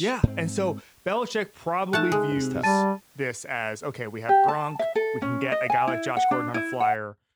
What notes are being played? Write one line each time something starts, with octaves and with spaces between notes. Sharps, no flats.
G#2 C4
A3 D#4 F#5 A5 F#6
G#3
G3 A5 A6 D#7
G4
A5
E5
A4
C#4
D#5
G#5
E4
F#5
D4
E4
F#5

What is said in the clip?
yeah. And so Belichick probably views this as okay, we have Gronk, we can get a guy like Josh Gordon on a flyer.